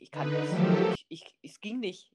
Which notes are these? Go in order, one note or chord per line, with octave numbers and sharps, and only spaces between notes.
D3 D#4 B4
D#3 F3 F#3 A3 G4 A4